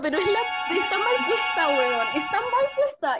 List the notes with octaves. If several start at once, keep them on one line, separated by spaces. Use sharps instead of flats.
F#5 G#5 A5 C#6 F6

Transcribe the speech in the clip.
pero es la, está mal puesta, weón. Está mal puesta.